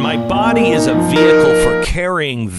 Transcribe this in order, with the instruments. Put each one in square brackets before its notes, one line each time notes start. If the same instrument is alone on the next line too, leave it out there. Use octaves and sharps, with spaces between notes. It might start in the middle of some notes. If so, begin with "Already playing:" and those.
Already playing: [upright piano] A#2
A#2
B1
A#3
D#4
F3
[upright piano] D#4 [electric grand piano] A#4